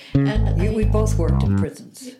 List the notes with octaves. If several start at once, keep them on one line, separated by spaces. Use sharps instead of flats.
C#3
G#1
G#1
C2
G2